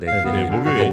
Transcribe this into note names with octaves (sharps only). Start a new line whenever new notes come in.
F5
B3
D3
F#4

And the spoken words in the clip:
내일. 네, 내일. 네, 목요일.